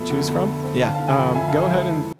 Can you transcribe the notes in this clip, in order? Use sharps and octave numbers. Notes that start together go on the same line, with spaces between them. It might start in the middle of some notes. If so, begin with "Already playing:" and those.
Already playing: F2 B2 A3 B5
D3
A3
A3
C4
D3 F5 A5
F5 A5
D3
G#5 B5
F2
F2 E5 G#5
F2 F5 A5
E5 G#5
G#3 A4 C5
E3